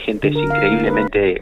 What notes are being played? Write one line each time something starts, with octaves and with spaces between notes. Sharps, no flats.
D3
A#4
F5
A#3
B4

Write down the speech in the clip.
gente es increíblemente